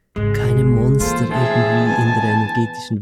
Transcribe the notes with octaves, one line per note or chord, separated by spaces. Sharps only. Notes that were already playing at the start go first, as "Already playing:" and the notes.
G#1 C#3 G#3
E3 A#3 F4 A4 C5
A2 D3 G#4 C5 E5 A5
B3 G#5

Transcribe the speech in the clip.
keine Monster irgendwie in der energetischen